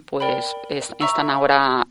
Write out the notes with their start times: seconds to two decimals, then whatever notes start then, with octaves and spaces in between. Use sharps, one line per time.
0.20 A#4 D5 G5 B5
1.01 E5 A#5 C#6 E6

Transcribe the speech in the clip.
pues están ahora